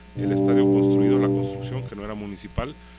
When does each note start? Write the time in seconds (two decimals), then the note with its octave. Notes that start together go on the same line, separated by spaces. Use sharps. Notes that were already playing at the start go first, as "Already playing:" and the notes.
0.17 G2 B2